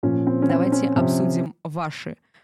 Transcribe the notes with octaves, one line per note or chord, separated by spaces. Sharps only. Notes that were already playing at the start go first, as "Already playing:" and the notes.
A#2 F3 C#4
C4
C#4
C4
C#4
C3 F3